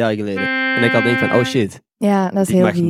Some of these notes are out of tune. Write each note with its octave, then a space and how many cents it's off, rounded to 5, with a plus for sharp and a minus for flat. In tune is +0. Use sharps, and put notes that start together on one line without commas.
C4 +5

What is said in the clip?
jaar geleden. En ik al denk van, oh shit, Ja, dat is ik heel mag vies.